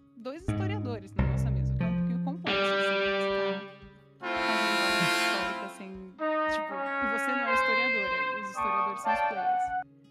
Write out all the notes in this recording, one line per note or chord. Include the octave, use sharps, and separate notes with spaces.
G#2
C2
F3
G3
A3 C4 E4 F4
D#4
C#4
C5
A#3 D5 G5 A5 C#6 D#6
C#5 D5 F5 G5 A5
F#5